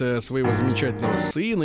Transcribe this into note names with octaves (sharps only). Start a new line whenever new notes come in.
G#2 F3 A#3
G2 D#3 F#3 A#3 D4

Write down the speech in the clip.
э, своего замечательного сына.